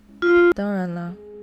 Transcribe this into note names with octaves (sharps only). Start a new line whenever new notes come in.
F4